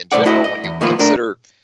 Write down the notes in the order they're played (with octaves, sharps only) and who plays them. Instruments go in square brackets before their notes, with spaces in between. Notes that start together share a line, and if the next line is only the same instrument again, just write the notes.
[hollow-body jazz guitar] C2 F#2 A2 C5 D5 F#5
A3 E4 F#4 D#5
D#5
E2
D#3 F3 A#3 B3 F4 B4
A3 D4 A#4